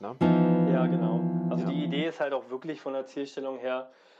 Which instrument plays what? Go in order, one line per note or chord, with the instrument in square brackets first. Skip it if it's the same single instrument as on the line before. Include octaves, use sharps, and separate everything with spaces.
[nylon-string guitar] E3 F3 B3 D#4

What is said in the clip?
Ne? Ja, genau. Also ja. die Idee ist halt auch wirklich von der Zielstellung her,